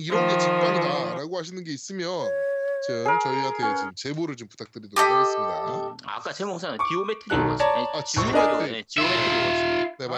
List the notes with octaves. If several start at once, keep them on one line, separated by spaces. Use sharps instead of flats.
D#3 F3
C#5
G#4 A#4
C#4 B4
G4 A4 D#5
C#6 D6
B1 D#3 A4 F#6
C#5 D5 A5 A#5
A#1 C#6
D4 A#4 D#5 G#5
F4 E5